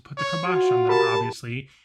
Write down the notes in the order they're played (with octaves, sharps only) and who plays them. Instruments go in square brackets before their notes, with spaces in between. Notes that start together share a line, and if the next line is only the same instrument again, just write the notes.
[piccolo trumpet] C#5
[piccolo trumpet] F4 [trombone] F#4
[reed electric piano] G4 A#4 B5 [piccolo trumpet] A5